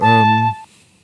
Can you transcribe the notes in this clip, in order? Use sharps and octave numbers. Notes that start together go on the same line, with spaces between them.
A5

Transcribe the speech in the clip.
Ähm,